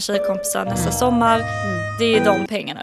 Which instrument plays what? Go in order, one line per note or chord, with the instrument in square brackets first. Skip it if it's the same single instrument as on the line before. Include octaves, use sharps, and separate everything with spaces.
[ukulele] D5
[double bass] D#2 B2 [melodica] A#3
[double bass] G#2 [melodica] D#5
[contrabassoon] E2 [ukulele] B4 [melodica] G5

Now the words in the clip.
tjejkompisar nästa sommar. Det är de pengarna